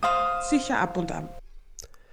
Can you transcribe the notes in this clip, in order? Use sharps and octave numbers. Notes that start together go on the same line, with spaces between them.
C5 F5 D#6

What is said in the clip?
sicher ab und an.